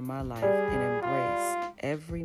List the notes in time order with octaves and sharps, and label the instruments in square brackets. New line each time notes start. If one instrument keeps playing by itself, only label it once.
[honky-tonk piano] G3 [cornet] G#4
[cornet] F4